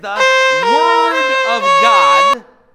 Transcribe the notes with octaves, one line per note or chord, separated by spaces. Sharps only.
C5
A#4
C5
C#5